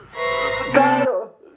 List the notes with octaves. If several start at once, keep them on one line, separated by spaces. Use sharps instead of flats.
B4 C5 E5 A#5 C#6 A#6
C3 B3 C4 A4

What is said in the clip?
Claro,